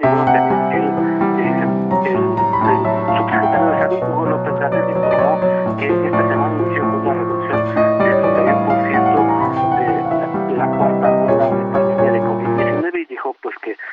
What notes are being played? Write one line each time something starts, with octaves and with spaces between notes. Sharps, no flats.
C3 E5
C3 F#5
G3 G#5
E3
E3
G3
C3
G3
F#3 A#5
A2
F#3 A#5
B5
A2 A5
A#5
F#3 E5
A2 F5
A2 F#5
G5
F#3 F5
D#5
F#3
B2
F#3
F#3
F#3 D5
F#3
D#5
D5
F#3 C#5
F#3
A2
F3
A2 D5
A2
F3
A2
F3
F3
A2 D5
A2 D#5
G3 D5
C#5
E3 D5
D#5
A2 F5
E3 F5
A2 F#5
F#5
E3 G#5
A#5
C3 B5
G5
E3
F#5
E3 F#5
F5
E3 E5
G3
C3
E5
G3 D#5
C3 D#5
A#2 C#5
G3
G3 C#5
A#2 C#5
A#2
A#2
D5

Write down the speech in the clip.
Y bueno también él eh, el, el, subsecretario de Salud, Hugo López Gatel, informó que esta semana inició con una reducción de 31% eh, la, la cuarta ola de pandemia de COVID-19 y dijo pues que